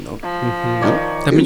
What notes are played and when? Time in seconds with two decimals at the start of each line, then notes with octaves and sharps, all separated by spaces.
0.23 F3
0.81 D#3 C#5 D5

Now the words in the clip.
¿no? ¿No? También